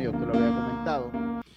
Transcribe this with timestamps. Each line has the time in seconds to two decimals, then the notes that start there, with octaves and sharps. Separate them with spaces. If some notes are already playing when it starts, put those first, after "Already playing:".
Already playing: D2 D3 F3
0.13 A#3
0.33 A#3
1.14 A#3